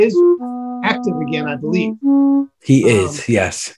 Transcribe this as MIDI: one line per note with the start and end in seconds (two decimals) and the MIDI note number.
0.13 0.31 65
0.38 1.56 59
1.62 1.88 57
2.02 2.38 61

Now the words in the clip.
is active again, I believe. He um, is, yes.